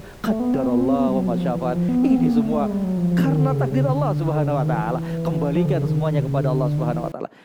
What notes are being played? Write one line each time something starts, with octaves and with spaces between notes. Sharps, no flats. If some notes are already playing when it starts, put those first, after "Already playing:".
A3
B3
C4
B3
C4
B3
G3
F#3
F3
F3
E3
E3
F3
B3
C4
B3
A#3
A3
A3
G#3
G3
F#3
F3
F3
D#3
D3
C#3
C3
C#3
D3
D3
C#3
D3
D#3
E3
F3
D3
C#3
D#3
C3
C#3
D3
D#3
E3